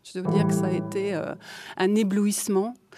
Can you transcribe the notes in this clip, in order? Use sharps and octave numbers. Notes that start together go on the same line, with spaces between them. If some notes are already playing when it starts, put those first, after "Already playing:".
A2 E3 G3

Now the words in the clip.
Je dois vous dire que ça a été euh, un éblouissement